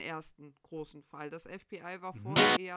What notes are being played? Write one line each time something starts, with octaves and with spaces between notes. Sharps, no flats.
G#3 B3 D#4 F#4 F5